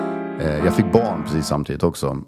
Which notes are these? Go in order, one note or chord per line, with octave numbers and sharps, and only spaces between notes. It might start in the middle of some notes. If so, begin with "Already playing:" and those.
Already playing: F3 G#3 C#4 E4 G4
G#2 F3 A3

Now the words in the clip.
Eh, jag fick barn precis samtidigt också.